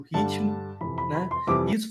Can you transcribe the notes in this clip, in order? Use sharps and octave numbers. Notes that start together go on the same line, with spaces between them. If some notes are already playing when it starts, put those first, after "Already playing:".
G2 D3 G3 A5
F2 C3 E3 B5
B5
B5
C6
F2 C3 E3 G3 D6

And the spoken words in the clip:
ritmo, né? Isso